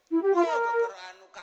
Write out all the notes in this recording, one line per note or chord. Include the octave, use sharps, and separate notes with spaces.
E4
G4
F4
A#4